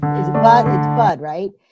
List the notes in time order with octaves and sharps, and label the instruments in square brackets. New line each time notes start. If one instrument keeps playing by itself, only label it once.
[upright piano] D3
A3 D4
D3